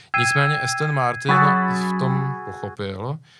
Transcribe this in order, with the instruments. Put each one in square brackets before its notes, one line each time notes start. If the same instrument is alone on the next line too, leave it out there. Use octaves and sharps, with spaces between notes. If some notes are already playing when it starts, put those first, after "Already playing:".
[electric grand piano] G5 E6 [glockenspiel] G#6 C7 D#7
[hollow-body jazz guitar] F#2 [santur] F#4 G#4 E6 [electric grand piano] B5 A6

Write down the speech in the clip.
Nicméně Aston Martin v tom pochopil,